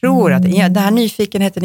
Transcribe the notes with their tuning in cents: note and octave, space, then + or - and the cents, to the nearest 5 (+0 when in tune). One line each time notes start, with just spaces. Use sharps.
F#3 -30